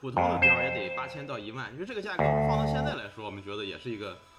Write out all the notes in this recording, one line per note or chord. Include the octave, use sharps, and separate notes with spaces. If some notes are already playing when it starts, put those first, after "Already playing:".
F2
C5
D2